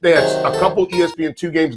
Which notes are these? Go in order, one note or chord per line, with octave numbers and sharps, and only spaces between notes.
C3 D#3 F#3 G#4
A4
A#4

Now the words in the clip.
They had a couple ESPN two games.